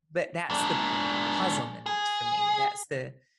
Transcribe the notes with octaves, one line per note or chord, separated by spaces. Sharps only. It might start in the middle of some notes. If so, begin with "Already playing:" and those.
G#2 D4
G#4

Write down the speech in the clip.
But that's the puzzlement for me. That's the